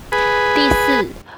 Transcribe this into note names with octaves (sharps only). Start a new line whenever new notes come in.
G#4 B4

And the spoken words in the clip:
第四，